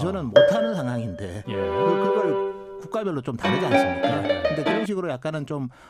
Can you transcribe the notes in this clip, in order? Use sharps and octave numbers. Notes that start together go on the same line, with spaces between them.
D5
G3 B4
F3 G3 F#4 F#5
C#4 G5
D4 F5
D5 F#5
D#5
F3 A3 E4